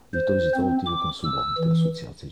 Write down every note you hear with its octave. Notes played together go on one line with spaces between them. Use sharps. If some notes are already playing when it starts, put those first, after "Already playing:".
C5
C4
D6
E6
E3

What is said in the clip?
И той затова отива към свободните асоциации.